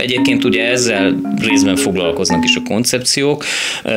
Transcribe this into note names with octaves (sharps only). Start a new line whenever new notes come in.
C#4
F#4
F#4
C#4
G#3
C#4
G#4
G#4
B3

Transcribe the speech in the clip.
Egyébként ugye ezzel részben foglalkoznak is a koncepciók,